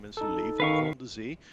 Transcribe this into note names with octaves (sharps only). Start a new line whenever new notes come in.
D#4 A4
D#3 B4 F5 C#6